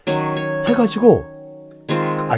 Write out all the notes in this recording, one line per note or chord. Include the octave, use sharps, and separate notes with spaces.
D#3 F#3 C#4
C#5
C#5
D#3 G#3 C4 F4